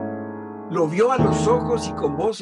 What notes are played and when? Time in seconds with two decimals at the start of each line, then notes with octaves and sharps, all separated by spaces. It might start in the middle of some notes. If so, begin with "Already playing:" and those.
Already playing: G#2 A3 C#4 E4
1.18 E2 D#3 A3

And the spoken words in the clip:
Lo vio a los ojos y con voz